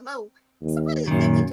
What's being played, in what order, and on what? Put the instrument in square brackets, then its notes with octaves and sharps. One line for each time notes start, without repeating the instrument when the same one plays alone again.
[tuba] D#2
[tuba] F#2 [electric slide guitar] A#2 D#3